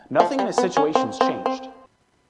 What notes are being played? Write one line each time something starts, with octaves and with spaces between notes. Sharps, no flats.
F3
G3
B3
C#4
C4
C4
C4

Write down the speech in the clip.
nothing in his situation's changed.